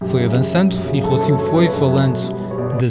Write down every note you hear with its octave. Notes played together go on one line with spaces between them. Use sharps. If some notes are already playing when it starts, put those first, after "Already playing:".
F#2 G4
C#3
F#2
F#3
F#2
C#3
F#2 A4
F#3 C#5
F#2 C#5
C#3 B4
F#2
F#3
B2
G3
G3
C#5
B2 D5